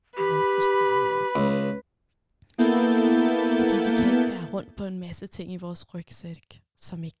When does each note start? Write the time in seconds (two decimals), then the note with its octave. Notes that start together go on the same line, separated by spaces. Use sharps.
0.17 G4 B4 B5
1.36 C#2
2.58 A#3 B3 E4 A4 G6 A6